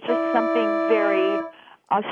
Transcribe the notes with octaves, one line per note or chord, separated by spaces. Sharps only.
E4 D5